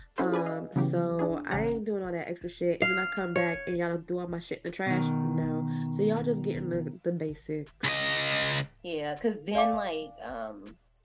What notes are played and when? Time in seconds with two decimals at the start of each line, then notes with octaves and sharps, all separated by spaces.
0.18 C#4 E4 F#4 A4 C5
0.32 G#4 B4 D5 G#5
0.46 D#5 F5
0.76 C#3 E3 F#3 B3 G4
1.19 D4 E4 G#4
1.51 A1 C#3 C#4 F#5 A#5
2.82 F5
3.36 C#5
4.86 B2 D#3
7.84 C#2 D#5
9.55 D5 F5 G#5 D6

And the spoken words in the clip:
Um, so I ain't doing all that extra shit. And then I come back and y'all don't do all my shit in the trash. No. So y'all just getting the, the basics. Yeah, because then like um